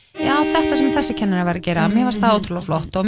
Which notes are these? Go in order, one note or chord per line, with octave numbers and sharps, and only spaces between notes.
D#4 G4
G#3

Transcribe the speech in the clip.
já þetta sem þessi kennari var að gera mér varst það Mhm, ótrúlega flott og